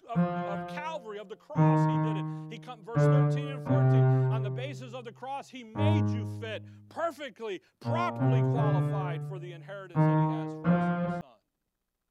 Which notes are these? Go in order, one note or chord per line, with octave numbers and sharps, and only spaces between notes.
F3
D#3
D3
C3
G#2
A#2
C3
D3
D#3
F3